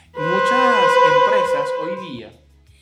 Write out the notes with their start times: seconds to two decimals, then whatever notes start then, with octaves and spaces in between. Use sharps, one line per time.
0.18 B4 C5